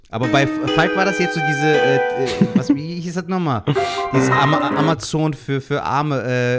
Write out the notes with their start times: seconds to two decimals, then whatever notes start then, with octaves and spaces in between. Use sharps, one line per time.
0.23 D#4 A4
0.67 G#4 B4 G5
1.73 A3 B3 B4
3.75 G4 F5
3.98 C6
4.14 C2 C3
4.31 B5 C6 D#6 E6 A#6
4.52 D4
4.71 G#2 A3 C#4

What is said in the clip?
Aber bei F- Falk war das jetzt so diese, äh, äh, was, wie hieß das nochmal? Dieses Ama Amazon für, für Arme,